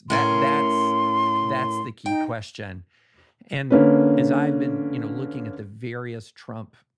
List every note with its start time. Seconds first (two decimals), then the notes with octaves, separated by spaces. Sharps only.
0.10 A2 C#4 A#4 C6
2.06 D#4 G5
3.70 D3 A#3 C#4 B4